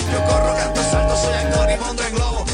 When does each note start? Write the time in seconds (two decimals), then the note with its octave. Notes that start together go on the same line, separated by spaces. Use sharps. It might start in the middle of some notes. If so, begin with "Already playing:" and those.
0.06 G#2 D#3 C#4
0.75 G#2 D#3 C#4
1.43 C#3 F3 G#3 D#4